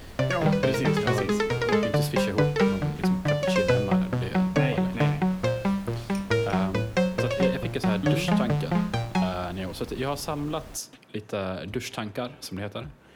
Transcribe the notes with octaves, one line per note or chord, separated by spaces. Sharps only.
C3 D5
C#5
D#3 G3
B4
C3 C5
A#4
D#3 G3 A4
G#4
B2 F#4
G4
G#3 G#4
A4
B2 A#4
A#4
G#4
G#3 A4
D5
D3 D5
G3 C5
D3 B4
A4
G3 A#4
D3
F#3
D3 D5
F#3 C#5
C5
B2 B4
F#3
B2
F#3
D3 C#5
F#3
D3
F#3
A#2 C5
G3
A#2
G3
A2 A#4
F#3
A2 B4
F#3 C5
A#2 C5
C#5
F#3 C5
A#2
F#3
D3 C#5
F3 G#3
D3
F3 G#3
A#2 G5
F#3 G#5